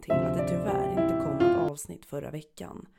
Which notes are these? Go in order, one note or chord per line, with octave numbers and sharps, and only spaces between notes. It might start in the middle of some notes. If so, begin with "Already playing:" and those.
D2 C3 F3 C4 E5
D5
G4
E4
F4